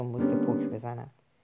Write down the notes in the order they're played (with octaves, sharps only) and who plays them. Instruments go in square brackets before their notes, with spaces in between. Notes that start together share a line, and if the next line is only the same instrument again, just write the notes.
[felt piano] D3 G3 A#3 B3 C#4